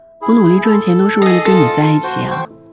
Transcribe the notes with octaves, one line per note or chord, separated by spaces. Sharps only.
E4 G#4
A4
G#4 D#5
F4 A4
F#4 C5
C5 G5 C#6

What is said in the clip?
我努力赚钱都是为了跟你在一起啊！